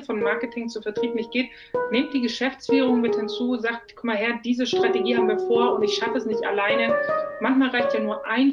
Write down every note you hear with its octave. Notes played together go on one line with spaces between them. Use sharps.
A#4
A#4
B4
A#4
A4
G#4
F#4
G4
F#4
G4
G#4
A4
A#4
C#5
D5
D#5
C#5
D5